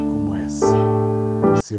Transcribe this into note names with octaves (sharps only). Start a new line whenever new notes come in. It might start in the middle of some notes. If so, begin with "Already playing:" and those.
Already playing: D2 D3 A3 D4
A2 A3 D4 G4
A2 E3 G3 D4 G4